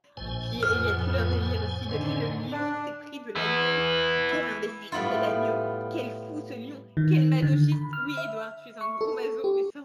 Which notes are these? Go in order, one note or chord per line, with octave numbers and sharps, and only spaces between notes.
A#1 A2 C5 G#5
F2 B3 F6
D3 D#3
D4
B3 E4
A2 G3 B3 E4 F4
D#3
D3
B5
F6
E5
C#6
A4
G4